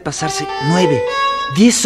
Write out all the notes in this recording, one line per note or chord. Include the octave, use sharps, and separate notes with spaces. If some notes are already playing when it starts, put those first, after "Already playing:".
G4
A4
B4
C#5